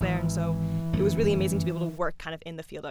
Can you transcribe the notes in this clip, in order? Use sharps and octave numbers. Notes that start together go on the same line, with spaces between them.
D#1 G#1 E3
G1 F#2 A3